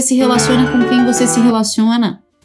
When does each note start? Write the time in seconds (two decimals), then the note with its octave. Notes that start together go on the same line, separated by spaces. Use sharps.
0.21 A3
0.35 D2
0.47 D3
0.66 F#6
0.81 F#4
0.99 G5
1.16 E3
1.36 B3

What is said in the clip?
se relaciona com quem você se relaciona.